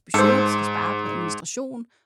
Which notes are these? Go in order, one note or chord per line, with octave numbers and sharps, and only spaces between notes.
G#2 A4 C5